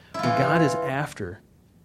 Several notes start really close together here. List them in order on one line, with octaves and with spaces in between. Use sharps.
E4 F4 E3